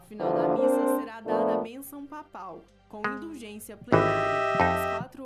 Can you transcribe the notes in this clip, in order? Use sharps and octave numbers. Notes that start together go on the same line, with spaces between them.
E2 G2 D3 F3 C5
A#3 C4 D4 C5
A#2 F3 A3 B3 D4
G#3
G#1 E3 G4 D#5 E5
F2 D#4